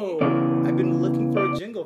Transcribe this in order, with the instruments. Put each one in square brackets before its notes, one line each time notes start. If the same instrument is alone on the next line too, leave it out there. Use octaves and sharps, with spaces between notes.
[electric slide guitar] E2 C#3 E3 D5
D5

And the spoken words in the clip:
Whoa! I've been looking for a jingle.